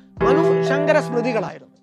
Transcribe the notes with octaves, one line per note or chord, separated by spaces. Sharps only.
E3 G4
C5 E5
D4